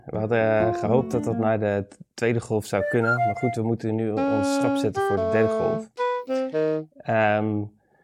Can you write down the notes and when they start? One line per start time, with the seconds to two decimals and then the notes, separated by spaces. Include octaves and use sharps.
0.14 G#3
0.41 D4
0.60 F4
0.85 A3
0.98 F#4
1.13 D4
1.30 A#3
2.78 D5
3.02 F6
3.18 F5
3.34 F5
4.17 C#4
4.96 G4
5.17 A3
5.99 B4
6.29 C4
6.53 D#3